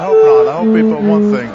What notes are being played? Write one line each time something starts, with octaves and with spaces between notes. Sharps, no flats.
A4
A3
G#3